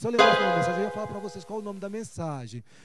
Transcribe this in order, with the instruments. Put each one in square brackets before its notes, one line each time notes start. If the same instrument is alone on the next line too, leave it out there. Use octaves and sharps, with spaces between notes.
[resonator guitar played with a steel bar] G#4 B4 C5 F5 G#5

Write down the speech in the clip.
Se eu lembrasse o nome da mensagem, eu ia falar para vocês qual é o nome da mensagem.